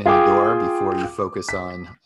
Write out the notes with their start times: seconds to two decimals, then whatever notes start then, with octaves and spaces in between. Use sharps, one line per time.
0.06 F4 G#4 G5 D6
1.49 B6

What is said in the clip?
in the door before you focus on